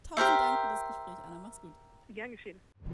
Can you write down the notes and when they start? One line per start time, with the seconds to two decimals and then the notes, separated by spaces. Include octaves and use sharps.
0.17 G4 A#4 C5 E5